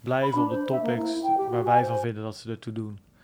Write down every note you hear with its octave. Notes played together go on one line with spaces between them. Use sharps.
B5
D4
C5
E5
A#3
E4
G5
G4
F#4
G#5
C5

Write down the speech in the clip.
blijven op de topics waar wij van vinden dat ze ertoe doen.